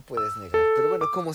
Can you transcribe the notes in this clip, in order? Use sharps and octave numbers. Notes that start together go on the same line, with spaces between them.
E6
A4
D6